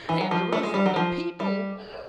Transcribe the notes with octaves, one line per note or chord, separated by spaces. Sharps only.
E3
F#3
F3
A3
G#3
G3
F#3
F3
G3